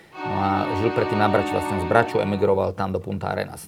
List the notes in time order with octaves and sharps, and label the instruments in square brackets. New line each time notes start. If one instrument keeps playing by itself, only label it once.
[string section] D4 D#4 F#4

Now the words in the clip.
No a žil predtým na Brači, vlastne on z Braču emigroval tam do Punta Arenas.